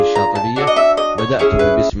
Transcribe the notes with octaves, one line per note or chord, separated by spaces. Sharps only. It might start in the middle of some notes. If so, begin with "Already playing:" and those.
Already playing: D4 F4 G#4
A#5
A5
D4 F#4 A4
D#5
E5
D#5
C#5
C#4 E4 G#4
B4